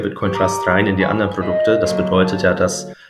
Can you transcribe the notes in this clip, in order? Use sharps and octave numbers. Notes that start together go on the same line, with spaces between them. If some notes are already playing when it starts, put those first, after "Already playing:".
G4 C#6
A#5 D6 D#6
G#5 B5 C#6
F4 B4 D#5 E5
A#2 D3 F#3 F4
A5